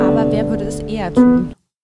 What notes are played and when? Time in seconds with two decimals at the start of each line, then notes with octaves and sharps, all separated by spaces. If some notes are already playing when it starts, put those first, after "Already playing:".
Already playing: D3 A3 B3 D4 G4
1.17 B3